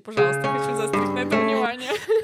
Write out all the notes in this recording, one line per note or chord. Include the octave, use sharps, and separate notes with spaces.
C#3
C#4
G2
A3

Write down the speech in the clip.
Пожалуйста, хочу заострить на это внимание.